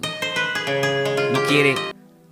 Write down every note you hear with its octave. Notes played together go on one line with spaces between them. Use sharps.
D#5
C5
B4
G#4
C#3
G#4
G#3
F4
G4
C4
D#5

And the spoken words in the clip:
¿no? No quiere